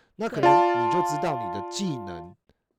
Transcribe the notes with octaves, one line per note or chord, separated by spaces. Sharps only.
F4 D5 A5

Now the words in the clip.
那可能你就知道你的技能